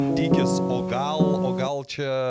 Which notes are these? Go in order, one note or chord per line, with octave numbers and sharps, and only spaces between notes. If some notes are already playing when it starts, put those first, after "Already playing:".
Already playing: C#3
E3
F#3
F#3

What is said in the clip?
tikis, o gal, o gal čia...